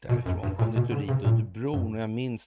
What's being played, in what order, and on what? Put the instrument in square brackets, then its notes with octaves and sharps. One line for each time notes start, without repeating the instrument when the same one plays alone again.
[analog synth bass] B2
F#2
G2
A#2
B2
D3
C#3
A#2
G2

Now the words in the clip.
därifrån, konditoriet under bron och jag minns